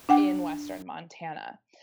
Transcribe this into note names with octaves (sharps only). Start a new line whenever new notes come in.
D4 F#5 G5